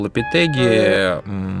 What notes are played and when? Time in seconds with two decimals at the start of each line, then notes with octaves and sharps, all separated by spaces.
0.19 G#5
0.57 F#3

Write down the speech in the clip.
Лапитеги,